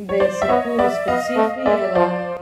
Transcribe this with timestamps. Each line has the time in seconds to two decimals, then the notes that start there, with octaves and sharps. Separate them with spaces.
0.09 C#5
0.20 C5 D5
0.42 E5
0.49 B3 C#5 D#5
0.79 B3 D5 E5
1.08 B3 D#5 F5
1.36 A3
1.66 G#3 D5 E5
1.95 F3 C5 D5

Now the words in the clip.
בסיפור ספציפי, אלא...